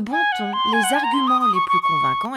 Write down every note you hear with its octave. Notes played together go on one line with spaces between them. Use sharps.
G#5
F#5
C6
G#5
F#5
G#5
A#5
C6
D#6
D#6
C#6
C#6
C#6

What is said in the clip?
bon ton, les arguments les plus convaincants,